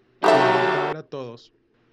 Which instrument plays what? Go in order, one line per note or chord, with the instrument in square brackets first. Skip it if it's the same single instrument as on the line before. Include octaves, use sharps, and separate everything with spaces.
[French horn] F#3 [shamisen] D#4 A4 E5 [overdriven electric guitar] G4 A#4